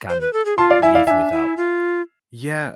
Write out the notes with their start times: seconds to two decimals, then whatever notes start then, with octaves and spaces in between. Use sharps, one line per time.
0.09 C5
0.21 B4
0.33 A4
0.45 G#4
0.58 F4 A5 C6
0.70 D5 F5
0.82 E4 E5 G#5
0.95 D5 F5
1.07 D4 E4 E5 G#5
1.32 E4
1.57 F4